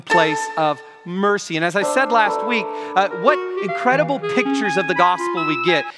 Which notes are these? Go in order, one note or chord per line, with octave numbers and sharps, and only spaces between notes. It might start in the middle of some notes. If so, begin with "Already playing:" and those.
A4 A5
D4 C5 E5
A3 A#4 B4 E5
A#4
F#4
G4
F5
E3
G#4
C#4
G#5
B5
F4
E6
G#5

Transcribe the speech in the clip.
place of mercy. And as I said last week, uh, what incredible pictures of the gospel we get